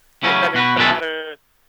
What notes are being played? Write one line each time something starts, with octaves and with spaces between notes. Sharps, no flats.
C#3 E3 F#3 A3 C#4
B2 F#4 B4
F#2 B2 D#3 G#3 E5 A5